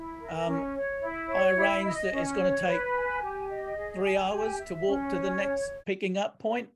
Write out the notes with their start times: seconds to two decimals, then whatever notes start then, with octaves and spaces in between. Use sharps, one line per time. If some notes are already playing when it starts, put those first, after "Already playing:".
Already playing: E4
0.19 A#4
0.46 C#4
0.74 C#5
1.01 E4
1.29 C#5
1.57 E4
1.84 D#5
2.11 C#4
2.38 C#5
2.66 B4
2.93 G#5
3.21 G4
3.49 D#5
3.76 G#4
4.04 G#5
4.31 G4
4.58 E5
4.86 C#4
5.13 C#5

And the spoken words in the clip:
Um, I arrange that it's going to take three hours to walk to the next picking up point.